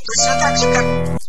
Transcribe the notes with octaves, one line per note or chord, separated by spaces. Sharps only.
E2 B2 D5 F5
B4 D5